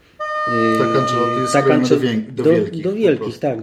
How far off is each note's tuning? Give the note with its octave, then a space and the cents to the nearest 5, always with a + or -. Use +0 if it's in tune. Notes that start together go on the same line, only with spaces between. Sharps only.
D#5 -35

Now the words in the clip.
Y, Tak Ancelotti jest tak skrojony do wiek- do do, wielkich Do po wielkich, tak,